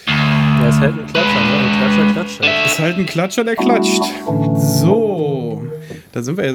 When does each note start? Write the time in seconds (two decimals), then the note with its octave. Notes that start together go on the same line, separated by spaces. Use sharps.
0.08 D2
1.15 G#3 B4
2.43 D3 E5
3.58 G3 A3 B3 D4 E4 F#4
4.28 A2 D3 E3 A3 C#4 D4
5.19 D#3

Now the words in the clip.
Ja, ist halt ein Klatscher, ne? Ein Klatscher klatscht halt. Ist halt ein Klatscher, der klatscht. So, da sind wir jetzt.